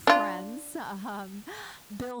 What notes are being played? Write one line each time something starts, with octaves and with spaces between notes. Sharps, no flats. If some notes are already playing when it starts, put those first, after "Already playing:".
D4 F4